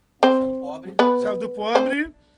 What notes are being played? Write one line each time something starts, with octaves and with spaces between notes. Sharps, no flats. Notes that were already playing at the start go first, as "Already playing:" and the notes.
C4 C5
B3 B4
C4 C5